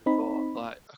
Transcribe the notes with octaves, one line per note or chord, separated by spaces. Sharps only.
C4 D#4 B5